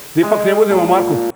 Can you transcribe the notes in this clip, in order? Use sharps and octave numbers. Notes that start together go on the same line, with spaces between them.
G#3 G#4
A#2 A5